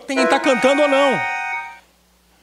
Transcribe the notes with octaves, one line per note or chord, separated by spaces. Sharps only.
E4 F4 A#4 B4 E5
F#5 G5 A#5 D#6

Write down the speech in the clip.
quem está cantando ou não.